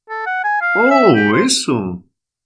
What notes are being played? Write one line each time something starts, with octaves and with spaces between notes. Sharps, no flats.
A4
F#5
G#5
F5
E5
G4
C5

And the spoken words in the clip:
Oh, eso.